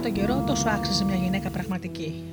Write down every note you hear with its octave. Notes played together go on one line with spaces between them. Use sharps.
C#2 D3 A#3